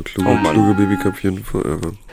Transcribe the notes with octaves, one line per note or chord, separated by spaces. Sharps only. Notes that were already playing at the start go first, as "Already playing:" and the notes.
C#4
D#4
C4
C#4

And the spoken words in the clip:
Oh Mann. kluge Babyköpfchen forever.